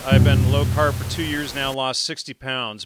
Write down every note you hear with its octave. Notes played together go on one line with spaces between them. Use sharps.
F2 G#2 B2 G3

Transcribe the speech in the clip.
I've been low carb for two years now, lost 60 pounds.